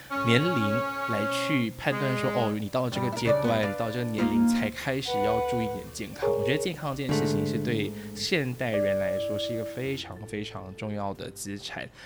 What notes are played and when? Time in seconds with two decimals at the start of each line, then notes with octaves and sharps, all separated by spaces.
0.11 C#4
1.91 G#3
2.92 G2 G3
3.12 E4 A#4
3.25 C#3 D4 D5
3.44 G2 B3
3.63 D4 B4 F5
4.18 A#3 D#4 F4
5.07 B4 F#5
6.22 G#4 A#4 C#5
7.09 G#2 D3 A3
8.74 D5